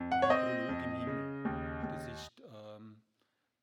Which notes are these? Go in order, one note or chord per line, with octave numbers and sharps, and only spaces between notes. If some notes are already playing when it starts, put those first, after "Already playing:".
Already playing: F2
F#5
C#5
C4 D#5
F2
C#3
D#2
D#2